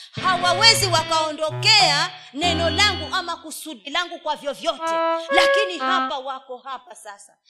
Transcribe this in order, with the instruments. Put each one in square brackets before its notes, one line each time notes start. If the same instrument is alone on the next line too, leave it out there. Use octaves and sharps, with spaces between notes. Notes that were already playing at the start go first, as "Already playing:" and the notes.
[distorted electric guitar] A3 C4
A#2 C#5
A#2
E4 E5
[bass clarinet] B2
[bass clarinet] D#3 [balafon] F#5
[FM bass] F2 [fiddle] C4 F#6 [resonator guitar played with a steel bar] C#4 D#4 G4
[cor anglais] E4
C#5
C4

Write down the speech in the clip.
Hawawezi wakaondokea neno langu ama kusudi langu kwa vyovyote. Lakini hapa wako hapa sasa.